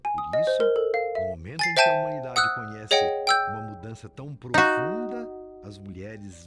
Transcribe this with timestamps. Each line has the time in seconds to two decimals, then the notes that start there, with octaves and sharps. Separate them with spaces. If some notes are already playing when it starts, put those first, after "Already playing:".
0.05 G#5
0.18 D#6
0.33 D#5
0.47 C5
0.60 A#4
0.76 A4
0.94 F5
1.15 E5
1.59 G#5 A6 C7
1.77 C5 E5 G5 A5 G6 D#7
2.36 F#5 D#6 E6 F#6
2.91 G#4 C#5 D#5 F#5 G5
3.27 G5 E6 G6
4.54 D#4 F#4